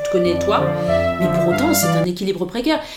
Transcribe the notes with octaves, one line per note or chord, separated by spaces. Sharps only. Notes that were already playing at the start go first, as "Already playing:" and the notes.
Already playing: D5
F2
D3 F3
F2 E5
D3 F3
G2 F5
F5
E3 D5